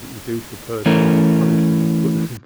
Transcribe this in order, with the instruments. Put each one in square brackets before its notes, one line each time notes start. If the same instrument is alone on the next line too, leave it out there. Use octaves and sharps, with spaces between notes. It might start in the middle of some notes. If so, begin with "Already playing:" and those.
[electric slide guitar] E3 A3 C#4 A#4